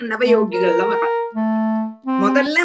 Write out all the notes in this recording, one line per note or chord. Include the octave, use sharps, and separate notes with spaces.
A3
A#4
A3
C4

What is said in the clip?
நவயோகிகள்ல வர்ற முதல்ல